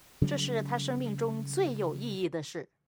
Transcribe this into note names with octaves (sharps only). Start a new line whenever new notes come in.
C#3 F#3 G3 A3